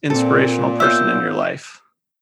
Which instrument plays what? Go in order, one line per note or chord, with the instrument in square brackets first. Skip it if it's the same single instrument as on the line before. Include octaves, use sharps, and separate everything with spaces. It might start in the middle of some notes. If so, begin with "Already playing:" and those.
[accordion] A#2 [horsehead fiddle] C4 [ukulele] A4
[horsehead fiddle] B3 [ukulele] F4 C#5 E5 [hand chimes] E6 G6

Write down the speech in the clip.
inspirational person in your life?